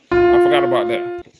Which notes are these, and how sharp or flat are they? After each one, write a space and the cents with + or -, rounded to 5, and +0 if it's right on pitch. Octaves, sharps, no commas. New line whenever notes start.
F4 +10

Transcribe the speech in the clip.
I forgot about that.